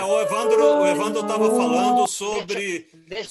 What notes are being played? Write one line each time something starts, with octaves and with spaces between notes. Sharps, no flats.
D5
C#5
A4
D4
G#3
G#4
A3
B3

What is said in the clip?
É, o Evandro o Evandro estava falando sobre, deixa, deixa.